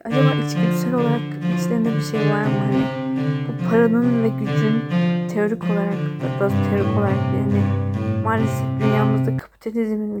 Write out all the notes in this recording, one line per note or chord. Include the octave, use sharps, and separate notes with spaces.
D3
F3
D3
F3
D3
D3
C3
C3
D3
F3
C3
D3
F3
F3
D3
C3
G2
A2
C3
G2
A2
C3
C3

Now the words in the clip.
acaba içgüdüsel olarak içlerinde bir şey var mı hani bu paranın ve gücün teorik olarak da, da teorik olarak değil hani maalesef dünyamızda kapitalizmin